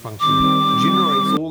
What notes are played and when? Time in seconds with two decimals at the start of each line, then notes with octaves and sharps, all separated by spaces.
0.20 D#3 G3 C4 D6